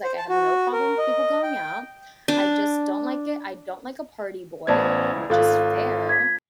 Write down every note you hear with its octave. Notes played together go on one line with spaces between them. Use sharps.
C5
A5
F#4
A#4
D#5
G5
D4
A1 B3 C5 D5 A5 G#6
C#2 E4
G#1 F4 A4 F5 F#6
G#6 B6